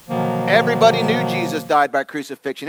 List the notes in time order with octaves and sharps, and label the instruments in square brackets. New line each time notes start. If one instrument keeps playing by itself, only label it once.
[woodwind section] B2 D3 D#3 F3 F#3 A#3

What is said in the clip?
Everybody knew Jesus died by crucifixion.